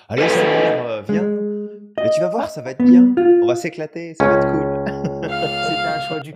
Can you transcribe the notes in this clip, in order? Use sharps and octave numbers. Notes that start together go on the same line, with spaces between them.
A4 B4 C#5 D#5 G#5
G#3
D#5
B3
F4
C#2 C#4
F5